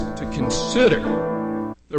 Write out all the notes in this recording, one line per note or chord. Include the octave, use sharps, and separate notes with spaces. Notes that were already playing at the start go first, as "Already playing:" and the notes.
Already playing: A2 E3 A3 D4
A2 E3 A3 D4
A2 E3 A3 D4